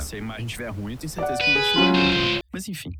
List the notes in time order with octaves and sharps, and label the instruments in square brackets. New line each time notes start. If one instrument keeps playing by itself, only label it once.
[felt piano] D5 F#5
[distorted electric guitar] B4
[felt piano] G#4
F#3 C#4 F4
[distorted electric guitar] C#2 C5
[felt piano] F4